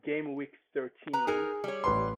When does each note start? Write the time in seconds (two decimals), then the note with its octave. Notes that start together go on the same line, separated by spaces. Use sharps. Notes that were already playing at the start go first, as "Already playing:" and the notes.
1.13 B4 A#5
1.27 D#4 G#4 A#4 G#5
1.64 G3 C#5
1.84 A1 B4 C6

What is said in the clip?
game week 13